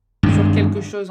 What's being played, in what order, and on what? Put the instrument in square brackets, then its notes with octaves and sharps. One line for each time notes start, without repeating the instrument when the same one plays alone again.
[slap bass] G2
D#3
G#3